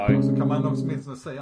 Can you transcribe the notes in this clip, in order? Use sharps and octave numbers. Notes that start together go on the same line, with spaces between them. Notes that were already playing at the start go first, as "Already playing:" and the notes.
C3 G#3 C#4